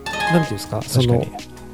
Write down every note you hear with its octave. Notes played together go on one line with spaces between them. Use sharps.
A5
D#5
G#5
C6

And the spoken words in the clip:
なんていうんですか？その